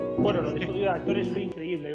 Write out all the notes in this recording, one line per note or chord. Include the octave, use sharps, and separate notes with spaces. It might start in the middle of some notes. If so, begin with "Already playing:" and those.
Already playing: B2 F#3 D#4 G#4 A#4 C#5
C#2 B2 F#3 B3 D#4
A#2 F#3 B3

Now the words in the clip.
Bueno, lo de estudio de actores fue increíble.